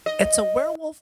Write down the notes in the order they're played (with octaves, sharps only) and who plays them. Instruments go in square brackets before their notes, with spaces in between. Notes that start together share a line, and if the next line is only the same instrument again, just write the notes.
[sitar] D#5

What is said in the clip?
It's a werewolf